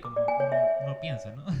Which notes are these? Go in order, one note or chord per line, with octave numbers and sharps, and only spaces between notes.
D6
D5
G#5
C#5
E5